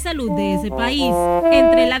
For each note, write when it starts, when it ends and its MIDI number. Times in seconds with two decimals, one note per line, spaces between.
0.28 0.60 62
0.70 0.88 48
1.00 1.41 53
1.42 1.87 64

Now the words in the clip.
Salud de ese país. Entre la